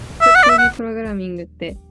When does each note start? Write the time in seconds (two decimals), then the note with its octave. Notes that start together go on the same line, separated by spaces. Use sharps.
0.21 E5
0.35 F#5
0.43 D5
0.49 E5
0.58 F#5